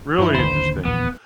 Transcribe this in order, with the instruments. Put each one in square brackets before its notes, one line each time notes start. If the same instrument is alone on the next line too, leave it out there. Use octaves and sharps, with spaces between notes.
[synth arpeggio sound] G2 F3 E4
[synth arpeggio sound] A1 B5 [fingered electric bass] D#2 D3 [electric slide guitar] C5
[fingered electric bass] D#1 A#1 E2 [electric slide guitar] B3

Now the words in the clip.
Really interesting.